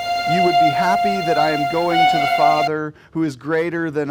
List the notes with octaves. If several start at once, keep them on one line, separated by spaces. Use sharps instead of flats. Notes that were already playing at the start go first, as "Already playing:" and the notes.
Already playing: F5
F5
F#5
F5